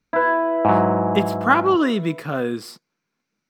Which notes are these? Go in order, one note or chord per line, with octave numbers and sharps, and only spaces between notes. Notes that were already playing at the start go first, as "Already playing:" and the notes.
E4 B4
G#2 F#3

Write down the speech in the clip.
It's probably because